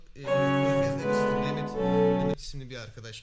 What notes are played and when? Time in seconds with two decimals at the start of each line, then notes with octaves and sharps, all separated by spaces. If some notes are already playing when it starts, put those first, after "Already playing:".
0.24 C#3 F#3 C#4 C#5
0.99 D2 D3 G#3 B3 B4
1.74 B2 F#3 A3 C#4 A4